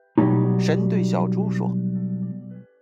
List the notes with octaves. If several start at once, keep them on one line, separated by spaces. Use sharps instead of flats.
B2 F#3 G3 A3 C#4 D#4